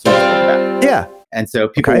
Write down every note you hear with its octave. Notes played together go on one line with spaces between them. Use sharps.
G3 C4 F4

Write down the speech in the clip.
So we just call it the back. Yeah. And so people okay.